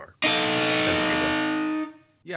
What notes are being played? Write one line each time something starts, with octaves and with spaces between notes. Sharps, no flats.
D#4 A4